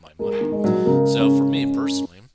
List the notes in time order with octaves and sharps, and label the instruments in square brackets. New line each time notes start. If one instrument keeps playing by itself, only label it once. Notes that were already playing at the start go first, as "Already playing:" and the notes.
[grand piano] G#3 [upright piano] A#4
[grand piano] D#3
[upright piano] G#3
[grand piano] F#3
[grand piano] C#3 [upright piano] A#4
[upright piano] C#4